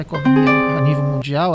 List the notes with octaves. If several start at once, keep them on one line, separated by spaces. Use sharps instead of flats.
C5
C4
G#4
D5